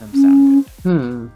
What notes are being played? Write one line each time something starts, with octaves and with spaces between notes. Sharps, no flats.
C#4